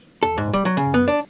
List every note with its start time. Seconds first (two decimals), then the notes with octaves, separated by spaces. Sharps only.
0.23 A4
0.38 G#2
0.53 G3
0.65 F#3
0.77 C#3
0.94 B3
1.08 D4